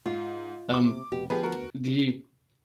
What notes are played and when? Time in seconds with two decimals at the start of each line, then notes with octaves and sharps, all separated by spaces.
0.06 G#2 F4
0.74 C3 D6
1.12 F1 B2 G4
1.30 D2 F3 B3 G4 G#4 B4
1.43 F#4 A#4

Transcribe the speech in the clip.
Ähm, die